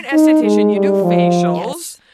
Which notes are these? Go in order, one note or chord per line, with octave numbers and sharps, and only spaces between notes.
D#4
G#3
G3
F3